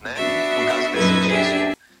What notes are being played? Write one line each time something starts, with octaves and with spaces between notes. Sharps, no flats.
B3 D4 F#4 E5
F#2 A#2 D#4 A4 B4 G#6
D4 G4 G#4 E5